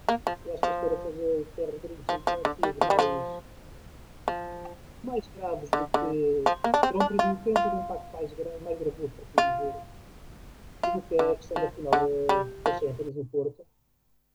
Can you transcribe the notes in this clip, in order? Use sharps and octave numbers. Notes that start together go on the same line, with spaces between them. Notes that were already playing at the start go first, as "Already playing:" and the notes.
A#3
F3
F3
F3
F3
D3
G3
F3
G3
F3
F3
D3
D3
F3
A#3
D4
C4
D4
F4
F4
F4
F4
D3
F3
D3
G3
F3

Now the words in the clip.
acho que as declarações de Ferro Rodrigues terão sido mais, mais graves do que. terão tido, terão tido um impacto mais, mais gravoso, por assim dizer, do que a questão da final da, da Champions no Porto.